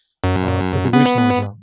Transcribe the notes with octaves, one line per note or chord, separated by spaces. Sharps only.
F#2
B3